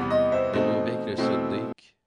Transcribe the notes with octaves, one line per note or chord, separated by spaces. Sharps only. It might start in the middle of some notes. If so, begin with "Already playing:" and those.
Already playing: E2 C3 E3 G3 B3
D#5
C5 E5
B2 A3 C4 D#4 C5
B2 A3 C4 E4